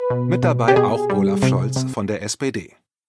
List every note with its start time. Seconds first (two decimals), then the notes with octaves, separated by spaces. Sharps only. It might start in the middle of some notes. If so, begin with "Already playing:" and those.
Already playing: B4
0.10 B2
0.43 B2
0.68 G4
0.76 B2 G#4
1.10 G3
1.43 C3
1.76 C3